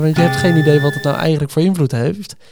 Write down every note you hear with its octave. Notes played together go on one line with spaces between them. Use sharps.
C3 G#3 G4 A6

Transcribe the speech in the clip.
Want je hebt geen idee wat het nou eigenlijk voor invloed heeft.